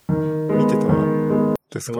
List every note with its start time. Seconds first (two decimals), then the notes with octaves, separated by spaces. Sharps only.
0.09 D#3
0.49 G#3 B3
0.89 D#3
1.28 G#3 B3